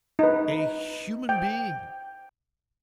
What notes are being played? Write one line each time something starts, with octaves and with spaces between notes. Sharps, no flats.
D#4 B4
G5